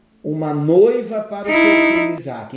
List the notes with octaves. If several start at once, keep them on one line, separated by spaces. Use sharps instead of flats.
D#4 E4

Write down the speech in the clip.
uma noiva para o seu filho Isaac.